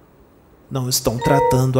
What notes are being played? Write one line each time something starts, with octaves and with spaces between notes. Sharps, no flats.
A#4 B4 A#5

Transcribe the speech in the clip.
Não estão tratando